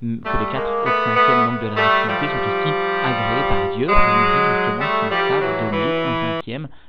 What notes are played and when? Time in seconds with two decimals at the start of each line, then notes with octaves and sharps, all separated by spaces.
0.25 G3 A3
0.55 G#3 A#3
0.85 A3 B3
1.16 A3 B3
1.76 G3 A3
2.07 F3 G3
3.89 F#3 G#3
4.80 G3 A3
5.11 F3 G3
5.41 E3 F#3
5.71 E3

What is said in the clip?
que les quatre autres cinquièmes donc de leur activité soient aussi agréés par Dieu, par le mérite justement qu'ils savent donner un cinquième